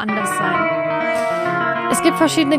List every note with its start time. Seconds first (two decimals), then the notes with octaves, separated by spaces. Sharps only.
0.09 G3 G4
0.20 F#4
0.25 D#3
0.31 F#4
0.40 D#3 F4
0.54 D#3 E4
0.70 D#3
0.85 D#3
0.90 D#4
1.00 A#3 E4
1.15 A#3
1.30 F3
1.45 C#3 F4
1.61 A#3 E4
1.76 A#3 F4
1.91 F3 F#4
2.06 A#3
2.22 C#3
2.36 F3